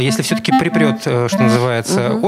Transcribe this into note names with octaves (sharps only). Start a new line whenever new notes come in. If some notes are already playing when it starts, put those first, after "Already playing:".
A3
A3
C4
A3
G3
A3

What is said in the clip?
Если все-таки припрет, что называется, угу.